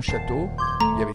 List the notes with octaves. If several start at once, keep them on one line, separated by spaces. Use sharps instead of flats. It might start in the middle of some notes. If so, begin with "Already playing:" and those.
D#1 F2 A#4 A5 C7
C6 D6 G6 G#6
A3 A#5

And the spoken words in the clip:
château. Il y avait